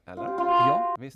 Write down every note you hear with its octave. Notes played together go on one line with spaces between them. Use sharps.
F4
G4
F4
F#4